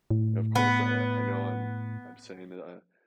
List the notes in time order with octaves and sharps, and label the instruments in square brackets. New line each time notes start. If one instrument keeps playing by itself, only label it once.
[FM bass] A2
[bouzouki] B3